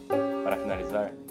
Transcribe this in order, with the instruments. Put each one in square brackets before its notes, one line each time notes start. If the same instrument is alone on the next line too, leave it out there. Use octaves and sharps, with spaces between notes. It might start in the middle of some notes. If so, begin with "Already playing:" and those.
[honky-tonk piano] C#4 G4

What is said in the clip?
Para finalizar,